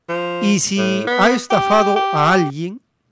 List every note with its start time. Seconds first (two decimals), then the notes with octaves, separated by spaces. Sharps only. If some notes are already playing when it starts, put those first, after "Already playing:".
0.09 F3
0.78 A2
1.07 B3
1.50 G4
1.96 G4